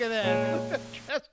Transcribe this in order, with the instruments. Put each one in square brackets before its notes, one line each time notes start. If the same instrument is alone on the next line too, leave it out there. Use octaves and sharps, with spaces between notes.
[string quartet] A#2 G#3 C#5